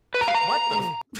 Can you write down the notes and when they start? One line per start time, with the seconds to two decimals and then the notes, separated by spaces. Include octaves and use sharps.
0.14 B4
0.21 A#5
0.28 F5
0.35 A#5